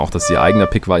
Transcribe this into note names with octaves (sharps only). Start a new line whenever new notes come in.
D5